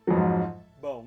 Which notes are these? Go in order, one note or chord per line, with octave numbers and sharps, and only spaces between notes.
F2 G#2 F3 F#3